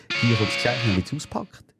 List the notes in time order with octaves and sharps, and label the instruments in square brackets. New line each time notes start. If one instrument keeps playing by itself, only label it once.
[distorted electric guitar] F4 C#5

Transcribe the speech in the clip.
Hier kommt das Geschenk, dann wird es auspackt.